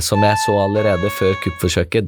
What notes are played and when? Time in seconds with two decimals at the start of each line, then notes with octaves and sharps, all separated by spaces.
0.14 A5
0.75 C#5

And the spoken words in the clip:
som jeg så allerede før kuppforsøket,